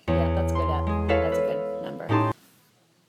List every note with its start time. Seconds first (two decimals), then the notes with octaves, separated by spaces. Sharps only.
0.07 E2 C#5
0.55 C6
0.87 G#3 G#4
1.08 E4 A4 B4 C#5 E5 F5
1.32 B4
2.09 A2 C#4 D#4 G4 A5 C6